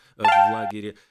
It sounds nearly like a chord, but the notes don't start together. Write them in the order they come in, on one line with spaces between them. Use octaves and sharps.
A5 F5 G5